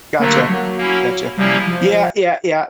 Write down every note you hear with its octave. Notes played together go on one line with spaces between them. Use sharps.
D3 F#3 A3 A#3 D4 G4
F#3
A#3 C#4 E4
C3 F3 G3 A#3 C#4 E4
F3